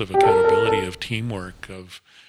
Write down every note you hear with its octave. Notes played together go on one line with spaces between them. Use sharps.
G4
A4 A#4
A4
A4